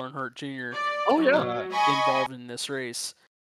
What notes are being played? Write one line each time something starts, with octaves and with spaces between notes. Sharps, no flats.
D5
F#3
D#5 G#5 B5 C#6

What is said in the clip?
Earnhardt Jr. Oh yeah, uh, involved in this race.